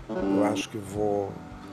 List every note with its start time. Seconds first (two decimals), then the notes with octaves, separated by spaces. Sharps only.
0.09 A2
0.15 F#3
0.22 G2